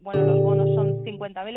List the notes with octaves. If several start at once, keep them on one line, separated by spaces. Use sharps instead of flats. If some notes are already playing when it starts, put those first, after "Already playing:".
A#2 D3 G4 G#4 D5